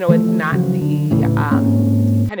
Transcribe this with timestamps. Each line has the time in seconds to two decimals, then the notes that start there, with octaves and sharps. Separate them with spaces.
0.08 E3 F3 A3
0.52 C#3 F3 F#3
0.82 D3
1.10 D1 A2 C#3 E3
1.51 G#2 A#3 C4 C#4